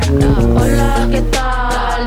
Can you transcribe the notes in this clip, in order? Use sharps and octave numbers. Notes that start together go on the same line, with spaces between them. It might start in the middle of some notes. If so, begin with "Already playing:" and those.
C#3
A#2
A#2